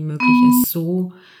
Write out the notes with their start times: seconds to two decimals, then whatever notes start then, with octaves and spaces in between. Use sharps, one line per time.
0.20 B3